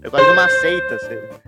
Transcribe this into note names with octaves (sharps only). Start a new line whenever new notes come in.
C5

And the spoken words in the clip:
É quase uma seita, você